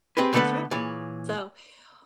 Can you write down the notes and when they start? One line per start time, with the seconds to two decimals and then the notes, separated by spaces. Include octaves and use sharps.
0.17 C4 G4 G#4 B4
0.33 D3 A3 B3 A4 B4 F#5
0.71 A#2 E3 G#4 C#5